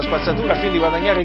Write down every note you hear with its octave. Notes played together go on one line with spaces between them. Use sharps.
G#3 D4
B1
D4 F#4
D4
A#4
D4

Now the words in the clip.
spazzatura fin di guadagnare